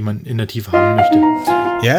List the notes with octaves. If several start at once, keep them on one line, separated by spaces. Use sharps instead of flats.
F4 D#5
F5
D#4
A#5
F4 G#5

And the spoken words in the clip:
man in der Tiefe haben möchte. Vielleicht. Ja,